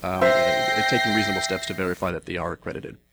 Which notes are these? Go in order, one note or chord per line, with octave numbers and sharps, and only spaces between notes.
C5 E5 G5 G6 A#6 C7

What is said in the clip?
um, uh, taking reasonable steps to verify that they are accredited.